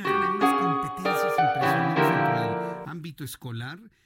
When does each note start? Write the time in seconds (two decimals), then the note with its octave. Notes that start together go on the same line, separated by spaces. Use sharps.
0.05 F#4 G4
0.41 C#4 G#4 F#5
1.05 G#4 A#4 D5 G5
1.38 F#5
1.61 C#3 E3 F#3 G4 C#5
1.96 D3 F3 A#3 E4 G4 A#4